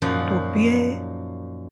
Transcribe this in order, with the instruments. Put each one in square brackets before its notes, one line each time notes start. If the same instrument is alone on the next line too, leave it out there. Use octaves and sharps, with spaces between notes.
[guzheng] F#2 A#2 F3 D#4 F#5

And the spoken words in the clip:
tu pie,